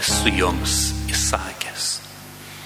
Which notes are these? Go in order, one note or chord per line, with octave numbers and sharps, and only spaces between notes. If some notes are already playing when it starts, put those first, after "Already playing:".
C#2 G#2 G5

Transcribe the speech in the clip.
esu jums įsakęs.